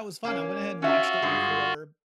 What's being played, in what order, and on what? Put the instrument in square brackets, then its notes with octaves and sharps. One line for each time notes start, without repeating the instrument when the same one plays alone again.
[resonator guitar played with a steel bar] A#3 C#4
[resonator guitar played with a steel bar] C#4 E5 [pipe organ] F4 F#4
[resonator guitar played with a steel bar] G2 G#3